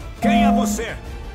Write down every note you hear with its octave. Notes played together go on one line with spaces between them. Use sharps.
G#3 B3 F5